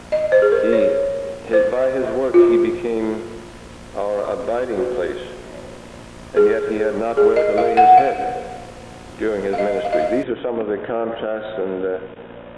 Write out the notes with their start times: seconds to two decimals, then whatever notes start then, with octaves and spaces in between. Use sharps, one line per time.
0.12 D#5
0.32 C5
0.42 G#4
0.52 A#4
0.73 C#5
1.53 C5
2.34 F4
4.76 F#4
6.37 G#4
7.17 G#4
7.36 D#5
7.58 F5
7.77 F#5
7.97 F5
9.53 F5
9.58 D#5
9.85 F5
9.93 D#5
10.00 F5